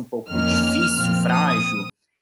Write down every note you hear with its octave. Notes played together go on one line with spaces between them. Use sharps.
F2 D#3 A#3 C#4 F6
A#2 F3 C4
D#6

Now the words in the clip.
um pouco difícil, frágil,